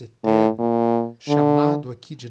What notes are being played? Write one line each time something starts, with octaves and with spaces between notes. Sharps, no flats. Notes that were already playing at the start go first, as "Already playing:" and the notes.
A2
A#2
D3